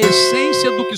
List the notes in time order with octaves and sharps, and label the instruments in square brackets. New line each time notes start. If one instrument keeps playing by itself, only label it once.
[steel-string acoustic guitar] F#4 E5 [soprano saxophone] C5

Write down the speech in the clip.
essência do que